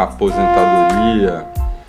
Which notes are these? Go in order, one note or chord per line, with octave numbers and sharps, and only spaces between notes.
F4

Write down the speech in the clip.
a aposentadoria